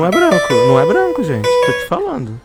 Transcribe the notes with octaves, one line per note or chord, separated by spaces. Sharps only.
E5
D5
B4
B4
C#5